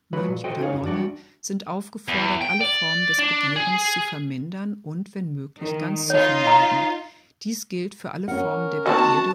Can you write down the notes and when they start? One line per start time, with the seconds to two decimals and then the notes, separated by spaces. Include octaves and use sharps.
0.13 F3 F#3 G#3 B4 B5
0.28 A#2
0.44 F#4 A4 C5 D#5 E5 G5
0.60 C#2 C#4 D#4 G#4 C#5 F5
0.73 F#2 F#3
0.86 E2 G3 D4 F#4 D5
2.08 E2
2.42 G5
2.61 D5
3.19 D4
3.56 G#4
5.58 D#3
6.10 D#4 F4 C#5
6.47 A#5
8.28 C#4 A#4 F#5
8.86 D#3 A#3 C4 F#4 A5